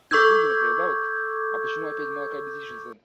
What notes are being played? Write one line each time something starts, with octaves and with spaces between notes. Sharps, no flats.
A4 C#6 D6 E6 G6 G#6